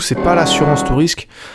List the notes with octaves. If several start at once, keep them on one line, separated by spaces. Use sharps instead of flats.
D#1 F#3 G4 C#5